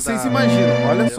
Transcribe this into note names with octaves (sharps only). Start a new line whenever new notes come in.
B2 A#3 D5